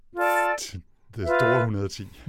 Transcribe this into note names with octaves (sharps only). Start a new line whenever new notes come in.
F4 A4 D5 A5
F4 B4 E5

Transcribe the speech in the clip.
Det store 110.